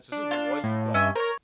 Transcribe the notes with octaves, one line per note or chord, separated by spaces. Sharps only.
D4
F4 A5
A2
G2 C#4 D#5 E5
A#4 C5 C#5